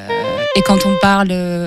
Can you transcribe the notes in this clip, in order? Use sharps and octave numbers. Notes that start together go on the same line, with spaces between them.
A#4
C5
D5
C5